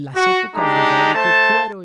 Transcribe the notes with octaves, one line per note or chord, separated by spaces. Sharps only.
F#4
G#3 D4 D#4 G4 A#5
A3 C5 A5